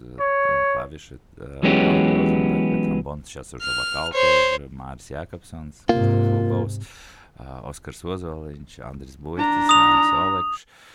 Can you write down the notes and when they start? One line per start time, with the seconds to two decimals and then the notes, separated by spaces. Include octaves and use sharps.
0.20 C#5
1.63 E3 F#3 G#3 B3 C#4 G4
3.62 F6
4.13 C5 C#5
5.89 G#2 C3 A#3 F4
9.37 D4 A#5
9.69 D#6 F7